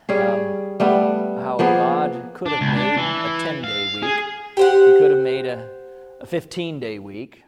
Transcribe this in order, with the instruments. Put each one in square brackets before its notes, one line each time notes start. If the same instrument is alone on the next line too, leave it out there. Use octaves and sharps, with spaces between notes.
[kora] G3 C#4 G#4
G3 A3 B3
F3 A#3 B3 G#4
[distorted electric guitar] D4
C#2
D4
E3
F5
G#4
[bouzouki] G4 C5 F#5